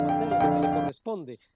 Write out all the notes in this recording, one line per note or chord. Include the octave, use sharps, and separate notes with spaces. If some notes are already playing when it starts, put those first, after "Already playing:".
Already playing: F2 D3 F5
G5
F5
F2 D3 G5
F5
G5
F5